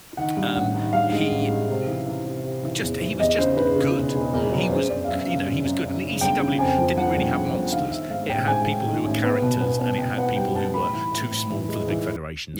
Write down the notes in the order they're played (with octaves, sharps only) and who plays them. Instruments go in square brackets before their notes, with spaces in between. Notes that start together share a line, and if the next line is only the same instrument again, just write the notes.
[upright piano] D#3 F#5
G2
A1 F#5
D#3
G2 F5
G#3
A1
G#3
C3
E3
E3
C3
C3
E3
E2
E3
E2 D#5
C#3 C5
C#3 B4
C#3
E1
E1
E2 A#4
F#3
F#2 C5
F#2 D5
F5
F#2 E5
C#3 F5
F#2
F#2
F#2
C#3
G1 G5
C#3
F2 G#5
F3
F3 F#5
G1
F3
G1
D#3 F5
D#3 E5
G#2 F5
A1 G5
G#2 G#5
G#2
D#3
A1
B3
B2
B3
B3
B2 G5
B3 F#5
G3 G5
B3 A5
A2 B5
E3
A2
A2
E3
G#3
E3